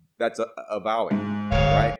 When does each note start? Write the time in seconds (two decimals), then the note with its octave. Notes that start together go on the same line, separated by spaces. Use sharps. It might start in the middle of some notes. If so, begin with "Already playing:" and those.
1.11 G#2
1.51 D1 G1 C#5 F5